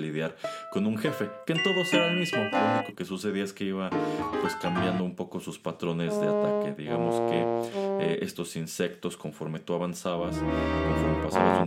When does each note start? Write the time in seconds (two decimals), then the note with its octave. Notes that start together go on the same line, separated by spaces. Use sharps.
0.44 E5
1.05 C5 E5
1.55 F#4 B6 F7
1.92 G#3 D4 D#7 F#7
2.33 G4 D#5
2.53 C4 D4 B4 F5 G#5
3.91 D3 D#3 G#3 A#3 F4 A4
4.19 D#2 G#3 C#6
4.32 G#3 C4 D#4 G4 G#4
4.44 A5 E6 F#6 G6 C7
4.63 G#2 G#5 F7
4.75 D2 A2 F4 E5 D6 G6
6.08 G#3
6.87 A#2
7.73 G3
10.15 D#2 E3 D#4
10.44 C#4 G4
11.32 F#2 A3 D5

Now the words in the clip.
lidiar con un jefe, que en todos era el mismo. Lo único que sucedía es que iba pues cambiando un poco sus patrones de ataque. Digamos que eh, estos insectos, conforme tú avanzabas, conforme pasabas de un